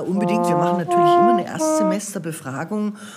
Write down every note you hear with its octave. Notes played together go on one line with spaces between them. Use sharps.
F3
F4
D#4